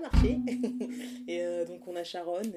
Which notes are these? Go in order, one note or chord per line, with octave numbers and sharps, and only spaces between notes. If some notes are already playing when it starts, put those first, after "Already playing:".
B3 C4